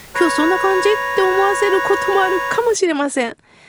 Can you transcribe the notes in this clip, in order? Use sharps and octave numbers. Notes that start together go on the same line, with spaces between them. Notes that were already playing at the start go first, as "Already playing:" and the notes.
B4 C#5 A#5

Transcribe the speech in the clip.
今日そんな感じって思わせることもあるかもしれません。